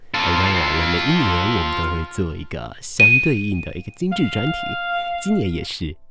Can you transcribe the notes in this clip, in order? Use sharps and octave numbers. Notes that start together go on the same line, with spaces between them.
F4 A4
D#7
F5